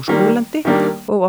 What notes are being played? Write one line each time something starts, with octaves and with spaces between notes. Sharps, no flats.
D#3 G3 A#3
D#3 G3 A#3 D4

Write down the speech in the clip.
og skólandi og